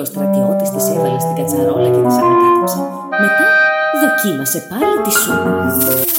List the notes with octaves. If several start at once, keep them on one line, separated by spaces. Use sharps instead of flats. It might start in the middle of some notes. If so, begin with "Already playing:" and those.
G3
C3
E3
G2
B2
B3
F4
F#3
C#4
D#5 G5
G#4
A3
F6
F#2
F#2
C3
C5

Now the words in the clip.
ο στρατιώτης τις έβαλε στην κατσαρόλα και τις ανακάτεψε. Μετά δοκίμασε πάλι τη σούπα.